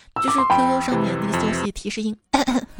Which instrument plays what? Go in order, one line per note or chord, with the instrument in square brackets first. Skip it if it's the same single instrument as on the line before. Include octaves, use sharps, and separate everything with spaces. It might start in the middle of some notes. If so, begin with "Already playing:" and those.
[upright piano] E6
D6
C6
[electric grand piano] F2 [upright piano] G5 B5
[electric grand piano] C3 E3
F2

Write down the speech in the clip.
就是 QQ 上面那个消息提示音，